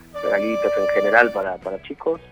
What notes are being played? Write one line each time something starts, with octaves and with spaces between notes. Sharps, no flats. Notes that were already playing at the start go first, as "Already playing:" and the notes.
D5